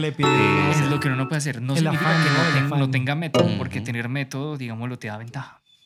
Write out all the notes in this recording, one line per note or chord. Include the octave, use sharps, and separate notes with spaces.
D#4 F#4 A4 E6 E7
D4 F4 G#4 D5 D#5 F#5
B2 F3